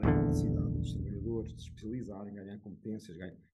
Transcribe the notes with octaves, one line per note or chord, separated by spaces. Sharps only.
D#1 A#1 E2 D3